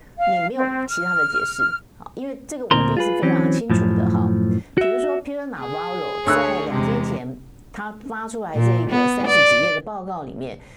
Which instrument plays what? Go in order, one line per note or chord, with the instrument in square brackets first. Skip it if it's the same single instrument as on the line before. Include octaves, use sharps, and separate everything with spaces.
[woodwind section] F5
C4
F6
[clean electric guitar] D2 A#2 C4 A#4 C6
F4 G#4 B4
E3 F#3 C4 C#4
F#2 A2 F3
F#4 E5
[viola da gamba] G#4
[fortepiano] D2 E6 F#6 [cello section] C#5
[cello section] E2 G#3 [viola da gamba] C3
[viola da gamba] A#2
B3
D5